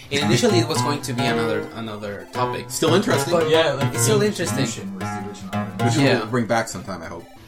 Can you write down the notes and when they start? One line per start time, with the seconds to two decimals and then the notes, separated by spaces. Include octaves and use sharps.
0.21 G#2
0.49 A#2
0.76 B2
1.18 C#3
1.28 D#3
2.35 B2
2.88 B2
3.10 B2
3.14 C#3
3.41 D#3
3.54 E3
3.81 B2
3.94 A#2
4.46 G#2
5.01 G#2
5.53 G#2
5.79 A#2
5.98 C#3
6.07 B2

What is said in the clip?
And initially it was going to be another another topic. Still interesting, But- yeah, like It's still interesting. distribution Was the original. one. which Yeah. we'll bring back sometime, I hope.